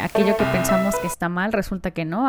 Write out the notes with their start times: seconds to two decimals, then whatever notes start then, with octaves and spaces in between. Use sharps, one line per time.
0.15 A3
0.39 C2
0.69 E5
0.93 B4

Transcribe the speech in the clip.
Aquello que pensamos que está mal, resulta que no.